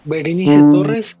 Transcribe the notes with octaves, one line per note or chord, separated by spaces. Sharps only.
D3